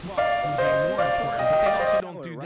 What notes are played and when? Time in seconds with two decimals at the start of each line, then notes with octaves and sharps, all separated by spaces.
0.17 D5 F5
0.58 C5 D#5
0.98 D5 F5
1.39 D#5 G5
1.52 D#5 G5
1.65 D5 F5
1.79 C5 D#5